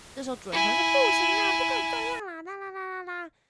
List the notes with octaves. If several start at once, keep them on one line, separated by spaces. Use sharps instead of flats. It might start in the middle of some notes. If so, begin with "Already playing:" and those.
E4 G#5